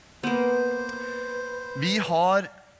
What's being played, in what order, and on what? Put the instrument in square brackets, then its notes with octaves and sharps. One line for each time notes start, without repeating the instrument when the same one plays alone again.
[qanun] A#3 B3 [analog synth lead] B4 [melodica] C5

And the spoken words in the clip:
Vi har